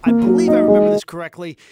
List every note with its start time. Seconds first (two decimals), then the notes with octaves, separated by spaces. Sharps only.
0.06 A#3
0.27 F#3
0.48 D#4
0.68 G#3